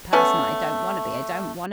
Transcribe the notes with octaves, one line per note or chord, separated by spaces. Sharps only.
A3 B3 C#4